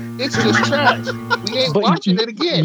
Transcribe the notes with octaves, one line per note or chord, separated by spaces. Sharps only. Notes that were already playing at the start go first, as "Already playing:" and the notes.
Already playing: A#2
A2
A#2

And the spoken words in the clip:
It's just trash. We ain't But watching you, it again.